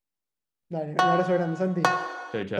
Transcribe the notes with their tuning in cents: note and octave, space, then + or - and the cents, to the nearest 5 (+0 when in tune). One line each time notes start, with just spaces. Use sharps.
F#4 -10
F#4 -30